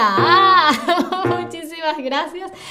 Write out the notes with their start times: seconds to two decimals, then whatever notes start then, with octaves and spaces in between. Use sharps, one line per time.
0.17 A#2
1.25 A#2